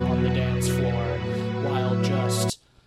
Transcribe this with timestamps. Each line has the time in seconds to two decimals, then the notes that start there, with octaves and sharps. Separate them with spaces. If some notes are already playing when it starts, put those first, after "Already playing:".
Already playing: E2 B2 F#3 F#4 B4
0.26 F#4 B4
1.12 A2 F#3 F#4 B4
1.55 B4 E5
1.98 C#5 F#5